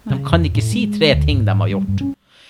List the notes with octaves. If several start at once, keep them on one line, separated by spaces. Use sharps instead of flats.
C#3
F2
A2
G#3
D2
G#2
G3
G2
C#4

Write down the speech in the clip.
De kan ikke si tre ting de har gjort.